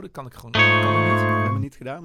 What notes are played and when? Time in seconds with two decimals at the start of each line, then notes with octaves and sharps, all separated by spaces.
0.55 G#2 A3 D#4 F4 C5 C#5 C#6